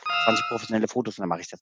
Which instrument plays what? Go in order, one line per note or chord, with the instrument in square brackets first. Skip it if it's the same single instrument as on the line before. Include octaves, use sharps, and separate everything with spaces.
[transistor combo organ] D#6
F5
E6